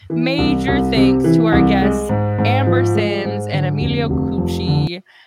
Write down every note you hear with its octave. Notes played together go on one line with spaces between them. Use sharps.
E3
C2
C2
C3
E3
C2
G#3
G#2
G#2
F3
G#3
G#2
D3
F1
F1
F2
D3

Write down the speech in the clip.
Major thanks to our guests, Amber Sims and Emilio Cucci.